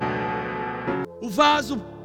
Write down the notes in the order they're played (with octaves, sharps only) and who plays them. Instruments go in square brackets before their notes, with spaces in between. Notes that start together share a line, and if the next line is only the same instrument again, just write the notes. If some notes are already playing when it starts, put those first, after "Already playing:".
Already playing: [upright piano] C#2 B2 F#3 A3 D4
C#3 F#3